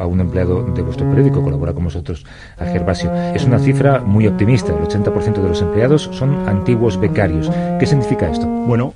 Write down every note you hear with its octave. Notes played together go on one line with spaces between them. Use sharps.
B2
C#3
F3
F3
C#3
B2
F#3
G#3
G#3
F#3
F#3
F#3
D#3
F3
G#3
A#3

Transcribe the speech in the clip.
a un empleado de vuestro periódico, colabora con vosotros, a Gervasio. Es una cifra muy optimista. El 80% de los empleados son antiguos becarios. ¿Qué significa esto? Bueno,